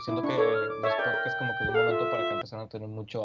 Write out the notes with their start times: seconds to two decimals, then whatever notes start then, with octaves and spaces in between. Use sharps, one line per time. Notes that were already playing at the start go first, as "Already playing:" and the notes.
Already playing: D6
0.08 E4
0.23 D4 C#6
0.38 A4 C#5 D6
0.53 F6
0.69 D6
0.83 C#5 E5
0.89 A5
0.98 A#4 D5 G5
1.14 A#4
1.69 G4
1.74 A4 F5
1.89 F4 E5
2.19 F4